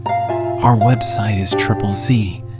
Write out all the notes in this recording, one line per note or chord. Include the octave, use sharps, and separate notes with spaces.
F5 A#5
F4 E5 G#5
F5
D4 G4 G5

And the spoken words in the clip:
Our website is triple Z